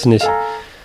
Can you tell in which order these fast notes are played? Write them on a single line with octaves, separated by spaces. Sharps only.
F5 A4 G#5 A#5